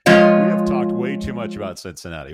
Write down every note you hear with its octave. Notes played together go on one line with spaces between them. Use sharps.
F3 G#3 F4 C#5 D#5 F5